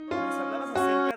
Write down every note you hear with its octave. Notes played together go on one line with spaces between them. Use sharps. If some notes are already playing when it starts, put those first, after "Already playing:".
Already playing: D#4
C#4 F4
C#4 F#4